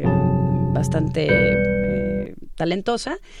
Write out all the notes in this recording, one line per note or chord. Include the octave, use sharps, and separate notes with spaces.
G1 F2 C3 F#3 G#4 A5
B1 E2 G3 B4 G6 C#7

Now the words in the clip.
bastante talentosa.